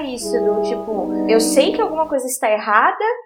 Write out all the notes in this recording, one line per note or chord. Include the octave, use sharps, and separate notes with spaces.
G3 E4 G#4
G3 B3 D4 D#4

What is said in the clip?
isso, do tipo, eu sei que alguma coisa está errada,